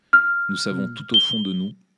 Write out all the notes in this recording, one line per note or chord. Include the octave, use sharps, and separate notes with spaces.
F6
G7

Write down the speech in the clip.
Nous savons hmm. tout au fond de nous